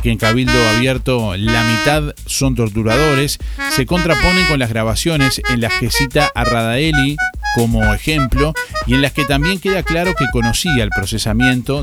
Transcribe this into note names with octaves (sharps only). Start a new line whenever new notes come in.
E4
D#4
D#4
D#4
E4
C#4
D#4
D#4
G#4
F#4
G#4
G#4
F#4
A#4
C#5
D#5
F#5
F#5
G#5
F#5
E5
C#5
B4
D#5
B4
C#5
B4
G#4
G#4
A#4
E5
F#5
G#5
F#5
F#5
F#5